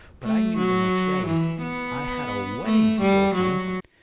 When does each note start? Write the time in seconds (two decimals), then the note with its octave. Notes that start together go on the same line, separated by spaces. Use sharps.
0.23 A3
0.58 F#3
1.27 E3
1.62 B3
2.66 A3
3.01 G3
3.34 F#3